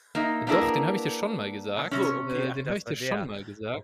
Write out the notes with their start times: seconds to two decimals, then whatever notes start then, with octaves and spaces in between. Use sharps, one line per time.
0.15 A#3 D#4 E5
0.47 A#3 B3 D4 E4 G#4 A#4
1.91 C3 C#4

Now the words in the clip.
Doch, den habe ich dir schon mal gesagt. Ach so, okay, Äh, den habe ich dir schon mal gesagt.